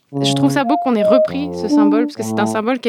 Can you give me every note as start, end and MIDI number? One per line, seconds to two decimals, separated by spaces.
0.14 0.53 49
0.63 0.88 77
0.96 1.25 75
1.27 1.66 41
1.69 2.04 62
2.18 2.52 45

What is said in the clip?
je trouve ça beau qu'on ait repris ce symbole, parce que c'est un symbole qui